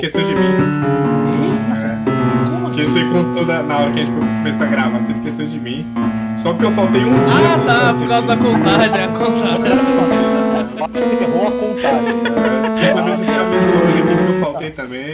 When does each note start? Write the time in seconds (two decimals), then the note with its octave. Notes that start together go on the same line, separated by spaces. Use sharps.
0.14 G3
0.36 F#3
0.59 D3
0.82 C#3
1.05 A#2
1.50 A2
2.07 C3
2.18 B2
2.29 A#2
2.40 B2
2.86 B2
3.76 A#2
4.21 A2
4.60 A2
4.67 A#2
5.96 A#2
6.02 A2
6.60 A2
6.82 A#2
6.93 B2
7.12 C#3
7.16 C3
7.39 C3
7.84 B2
8.30 A2
8.40 A2
8.52 D#3
8.64 E3
8.75 A3
9.20 A#3
9.65 B3
9.73 C4
9.77 C#4
9.88 B3
10.11 A3
10.95 B3
11.01 A#3
11.46 B3
11.91 A#3
12.37 A3
13.28 A3
13.52 F#3
13.64 F3
13.74 E3
13.84 D#3
13.96 E3
14.07 F3
14.18 F#3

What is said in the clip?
esqueceu de mim. Ei? Como assim? Como Que assim? você contou na, na hora que a gente foi começar a gravar, você esqueceu de mim. Só porque eu faltei um dia. Ah, tá, por causa da contagem, a É, contagem. né? Você errou a contagem. É, Dessa vez você tá me zoando aqui porque eu faltei também.